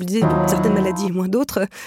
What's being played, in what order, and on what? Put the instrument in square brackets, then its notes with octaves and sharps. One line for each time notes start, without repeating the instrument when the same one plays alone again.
[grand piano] D#2 [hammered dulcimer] F3 D#4 E4 [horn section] F#3